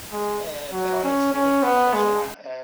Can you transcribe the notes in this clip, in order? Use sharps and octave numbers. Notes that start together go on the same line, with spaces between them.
G#3
F#3
C#4
C#4
B3
G#3